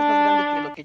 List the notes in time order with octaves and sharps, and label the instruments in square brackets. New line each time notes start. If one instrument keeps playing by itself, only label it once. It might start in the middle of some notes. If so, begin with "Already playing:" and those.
Already playing: [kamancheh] D4